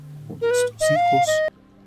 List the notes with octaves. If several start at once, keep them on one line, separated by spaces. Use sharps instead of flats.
A#4
B4
D#5
F5
D#5